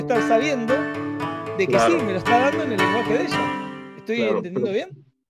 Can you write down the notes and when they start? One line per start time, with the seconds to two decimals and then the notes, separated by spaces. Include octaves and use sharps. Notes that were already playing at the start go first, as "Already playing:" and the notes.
Already playing: D3
0.15 A3 D4 F#4 A4
0.41 D3
0.68 A3 D4 F#4 A4
0.94 A2
1.20 E3 B3
1.46 A2
1.73 E3 B3
1.99 A2
2.25 G3 D4 F#4 A4
2.53 A2
2.78 G3 D4 F#4 A4
3.05 D3
3.31 G3 C4 G4